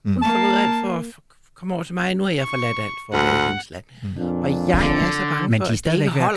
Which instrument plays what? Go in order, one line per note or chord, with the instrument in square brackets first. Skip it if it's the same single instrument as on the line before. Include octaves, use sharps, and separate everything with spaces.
[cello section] A#3 [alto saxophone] A5
[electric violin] C#6
[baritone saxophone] D2 [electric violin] F#5
[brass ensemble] F2 A#2 D4
[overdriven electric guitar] D3